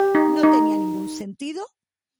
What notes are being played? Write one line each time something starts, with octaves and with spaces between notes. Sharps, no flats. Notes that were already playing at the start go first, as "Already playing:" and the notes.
Already playing: G4
D#4
D#4